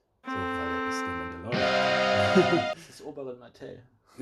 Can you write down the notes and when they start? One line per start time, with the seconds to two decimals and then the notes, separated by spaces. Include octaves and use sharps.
0.25 C4 A4
1.54 G3 C4 D#5 F5 F#5